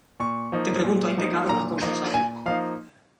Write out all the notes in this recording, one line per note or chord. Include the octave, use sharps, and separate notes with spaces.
A#2 C#6
F3 A#3 D#4
A#2
F3 A#3 D#4
A#2 A#5
F3 A#3 D#4
A#2 G#5
F3 A#3 D#4 F5